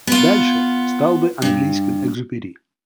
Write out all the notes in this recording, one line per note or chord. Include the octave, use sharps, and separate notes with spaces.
B3 F4
G2